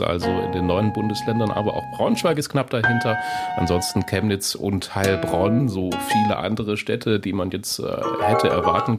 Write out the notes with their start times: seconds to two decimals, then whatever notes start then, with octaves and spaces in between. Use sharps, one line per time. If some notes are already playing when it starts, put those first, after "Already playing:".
0.21 C2 A#3 G#5
2.84 F#5 A#5 G6
5.04 E3
5.92 C#4
6.11 G#5
8.03 E4 A#4 C6 D6
8.18 G#4 C5 C#5 D#5 F#5 G#5
8.32 G4 A#4 C#5 G5
8.50 G#4 C5 D6
8.63 G#4 C5 G#5 C#6
8.77 B4 C5 G5 E6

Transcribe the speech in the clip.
also in den neuen Bundesländern, aber auch Braunschweig ist knapp dahinter. Ansonsten Chemnitz und Heilbronn, so viele andere Städte, die man jetzt äh, hätte erwarten